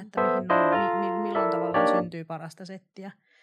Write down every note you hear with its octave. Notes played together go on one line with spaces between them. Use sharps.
B3 A4 C5 E5
D4 E4 F4 C5 D#5
F4 A4 A#5
E4 A4 A#4 D5 E5
A#3 D4 D#4 G4 C#5 D5